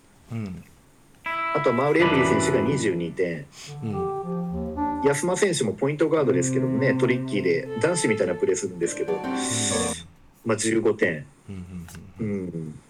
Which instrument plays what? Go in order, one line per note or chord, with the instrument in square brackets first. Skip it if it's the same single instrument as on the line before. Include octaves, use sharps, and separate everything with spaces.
[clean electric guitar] E4
C2 F#2 E3 D4 A#5 B5
[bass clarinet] D3
G4
F3
D#2
D4
[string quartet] C3
A4
[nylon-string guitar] D4 C5
F#3 D5 A5
C4 D4 F#4 G4
A#3 B3 A4 B4 C#5 D5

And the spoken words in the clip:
うん。あとはマウレ・エブリー選手が22点。うん。安間選手もポイントガードですけどもねトリッキーで男子みたいなプレーするんですけど、まあ、15点、